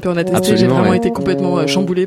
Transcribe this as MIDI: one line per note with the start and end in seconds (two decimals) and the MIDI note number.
0.23 0.71 54
0.84 1.14 58
1.16 1.86 49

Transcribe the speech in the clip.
peut en attester. J'ai vraiment ouais. été complètement chamboulée